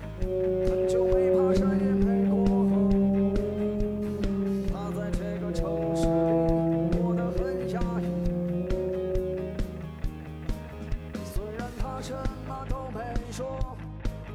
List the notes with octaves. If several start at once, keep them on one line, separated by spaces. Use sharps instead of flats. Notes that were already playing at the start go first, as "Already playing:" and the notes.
F#3
G3
G#3
G3
F3
E3
F3
F#3
F3
F#3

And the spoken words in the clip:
很久没爬山也没过河。它在这个城市里过得很压抑。虽然他什么都没说，